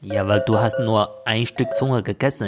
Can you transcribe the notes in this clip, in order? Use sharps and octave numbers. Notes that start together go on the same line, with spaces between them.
C#5 F5
C5 E5
C5 E5
C5
F5
E5
C#5